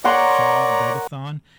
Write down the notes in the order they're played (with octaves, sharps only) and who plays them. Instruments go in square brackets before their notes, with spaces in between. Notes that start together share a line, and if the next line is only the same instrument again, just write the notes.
[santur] A#4 F#5 C6 [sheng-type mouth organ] C#5 D5 A#5